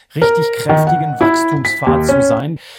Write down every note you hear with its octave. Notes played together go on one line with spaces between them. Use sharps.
A#4
D#3
F#5
E4
B6
D#2
C#4